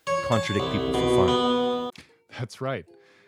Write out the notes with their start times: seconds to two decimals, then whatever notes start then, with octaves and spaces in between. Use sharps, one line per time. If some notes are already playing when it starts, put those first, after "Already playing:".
0.07 C#5
0.32 A5
0.60 C2
0.94 B2
1.28 B3